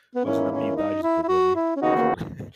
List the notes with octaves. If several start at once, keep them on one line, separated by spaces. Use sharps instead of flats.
B3
E2 D#3 A#3 C#4 E4
C#4
D#4
E4
E4
F#4
E4
C#4
D#2 C#3 E3 B3 D#4 F#4
A#3